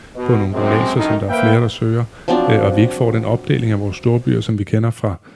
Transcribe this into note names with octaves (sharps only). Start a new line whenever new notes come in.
B2
F#2 C3 G#3 C4
F#2 A2 D#3 D#4
A#3 B4 C5 E5 F5 G5
F3 F#3 C4 D4